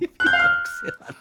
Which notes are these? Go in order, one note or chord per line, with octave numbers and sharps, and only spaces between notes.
F#6
G6
F5
F6